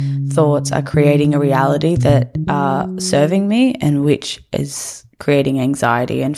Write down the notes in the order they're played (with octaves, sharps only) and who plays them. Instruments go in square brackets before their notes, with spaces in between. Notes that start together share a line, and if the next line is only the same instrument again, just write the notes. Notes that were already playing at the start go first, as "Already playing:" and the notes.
Already playing: [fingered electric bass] C#3
D#3
B2
B2
D#3
F#3